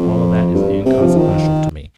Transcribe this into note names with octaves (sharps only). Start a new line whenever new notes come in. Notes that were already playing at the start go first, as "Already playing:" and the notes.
Already playing: F2
G2
C3
F3
D#3